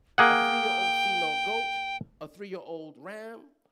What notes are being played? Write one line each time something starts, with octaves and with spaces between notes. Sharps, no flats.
A#3 G#4 F#5 G5